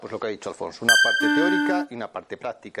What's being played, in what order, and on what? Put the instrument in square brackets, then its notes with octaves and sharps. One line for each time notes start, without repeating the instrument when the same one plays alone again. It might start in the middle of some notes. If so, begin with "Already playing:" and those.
[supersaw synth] G6
[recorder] D4